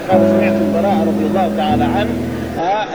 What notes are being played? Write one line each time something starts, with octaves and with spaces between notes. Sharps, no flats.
G#2 F#3 C#4 E4
G#2 F#3 C#4 E4
E2 B2 A3 E4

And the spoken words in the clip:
قال سمعت البراء رضي الله تعالى عنه آه